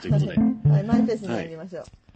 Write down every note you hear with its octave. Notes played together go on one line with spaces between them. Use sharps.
D3
A3 C4
D3
A3 C4